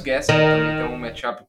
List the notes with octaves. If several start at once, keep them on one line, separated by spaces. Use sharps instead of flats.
D#3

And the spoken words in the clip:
Gaskin também tem um matchup